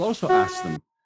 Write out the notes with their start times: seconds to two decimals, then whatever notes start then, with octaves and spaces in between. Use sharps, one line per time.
0.29 F#4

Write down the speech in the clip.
also ask them